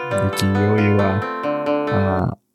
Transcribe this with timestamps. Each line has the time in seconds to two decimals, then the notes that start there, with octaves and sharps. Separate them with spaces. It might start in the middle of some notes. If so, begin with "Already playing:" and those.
Already playing: B3 F4
0.11 G3
0.33 A4
0.55 B3
0.78 F4
0.99 A3
1.22 C4
1.43 D3
1.66 D3
1.87 A3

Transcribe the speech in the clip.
de que yo iba a